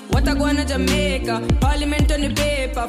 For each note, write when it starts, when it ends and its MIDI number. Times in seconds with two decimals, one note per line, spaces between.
0.23 0.61 61
0.75 1.12 54
1.22 1.50 46